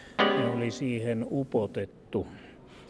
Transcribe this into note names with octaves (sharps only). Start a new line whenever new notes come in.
G#3 B3 C#4 G4 D5